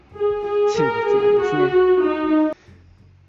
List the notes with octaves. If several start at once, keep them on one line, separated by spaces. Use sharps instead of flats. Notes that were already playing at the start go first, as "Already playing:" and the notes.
G#4
G#4
A#4
G#4
F#4
D#4